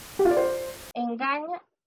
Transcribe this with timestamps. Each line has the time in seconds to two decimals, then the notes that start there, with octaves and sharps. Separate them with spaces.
0.19 G4
0.25 F4
0.31 D5
0.37 C5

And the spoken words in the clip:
Engaña